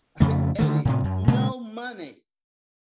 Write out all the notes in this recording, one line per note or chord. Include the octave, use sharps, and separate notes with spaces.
F2 C#3 A3
D3 D#3 A3
A2 C3
F#2
A#2 C#3 G#3 A#3